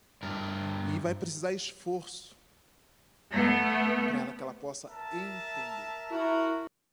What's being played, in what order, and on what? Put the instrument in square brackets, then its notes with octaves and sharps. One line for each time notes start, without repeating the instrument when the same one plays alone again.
[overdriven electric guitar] G2 A#4
[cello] A3 B3
[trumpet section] A#4 E5 A5
[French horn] E4 [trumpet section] F#4 A#4